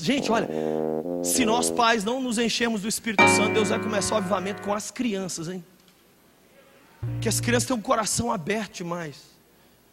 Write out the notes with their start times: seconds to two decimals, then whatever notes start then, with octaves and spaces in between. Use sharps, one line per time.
0.16 F#1
0.49 D#2
1.04 F2
1.34 E2
3.19 G#2 F#3 C#4 D#5 A#5 D7
7.03 A#2 D4